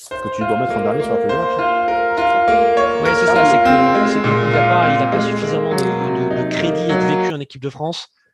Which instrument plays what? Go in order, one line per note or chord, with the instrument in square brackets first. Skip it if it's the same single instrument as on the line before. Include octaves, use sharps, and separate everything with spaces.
[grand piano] C5
F4
A#3
A#3
C5
F4
A#4
F4
A#3
C#5
A#4
F4
C4
G#3
A#2
F4
C4
G#3
A#3
F#3
C3
D#4
A#3
F#3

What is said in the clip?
que tu dois mettre en dernier sur la feuille de match. Hein. Ouais, c'est ça. C'est que il n'a pas, il a pas suffisamment de, de, de, crédit et de vécu en équipe de France